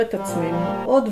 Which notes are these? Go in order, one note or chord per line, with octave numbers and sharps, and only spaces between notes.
G3
A#2 F3
G3
A#3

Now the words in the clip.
את עצמנו, עוד